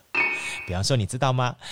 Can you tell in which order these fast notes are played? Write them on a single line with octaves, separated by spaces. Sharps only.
E7 D#7 C#7